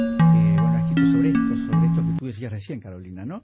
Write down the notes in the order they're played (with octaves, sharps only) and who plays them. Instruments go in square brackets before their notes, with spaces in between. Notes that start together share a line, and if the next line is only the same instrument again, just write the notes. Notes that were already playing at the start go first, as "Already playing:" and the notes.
Already playing: [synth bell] A#3 C#5
E3
E3
C#4
A#3
E3